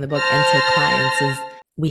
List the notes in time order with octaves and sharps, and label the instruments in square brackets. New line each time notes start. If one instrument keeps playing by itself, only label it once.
[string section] C5 A5 F6 A#6